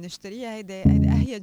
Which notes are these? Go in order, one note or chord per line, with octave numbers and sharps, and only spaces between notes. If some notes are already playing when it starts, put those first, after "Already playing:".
E2 C#3 G#3 C#4